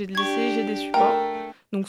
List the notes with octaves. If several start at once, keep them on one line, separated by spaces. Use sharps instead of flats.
D4 G4 C#6 G#6
A3 A#4 G5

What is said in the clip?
et de lycée, j'ai des supports. Donc